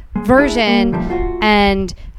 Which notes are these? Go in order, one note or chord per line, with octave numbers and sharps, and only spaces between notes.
G#3
D4 E4 G#4
A#3
D#2 F3 G3 A3
A3 F4 F#4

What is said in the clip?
version and